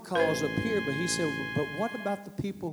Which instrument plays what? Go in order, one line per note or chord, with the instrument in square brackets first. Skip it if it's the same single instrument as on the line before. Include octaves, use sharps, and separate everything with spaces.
[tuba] A1 [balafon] B4 C5 [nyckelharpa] G#5 C6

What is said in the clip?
calls up here, but he said, But what about the people